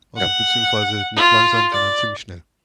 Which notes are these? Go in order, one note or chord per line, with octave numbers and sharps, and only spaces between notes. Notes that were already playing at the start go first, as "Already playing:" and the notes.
F#5
F4
D5